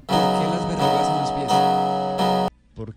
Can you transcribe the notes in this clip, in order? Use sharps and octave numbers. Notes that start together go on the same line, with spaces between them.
F#2 C#3 F#3 B3 D#4
F#2 C#3 F#3 B3 D#4
F#2 C#3 F#3 B3 D#4
F#2 C#3 F#3 B3 D#4